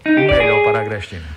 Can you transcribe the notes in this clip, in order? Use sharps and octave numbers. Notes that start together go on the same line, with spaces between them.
D#4
G4
D5
G#4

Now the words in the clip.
o melhor para a Agrestina.